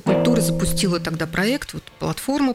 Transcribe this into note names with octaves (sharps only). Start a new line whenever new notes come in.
E3 B3 E4 A#4 C5 D5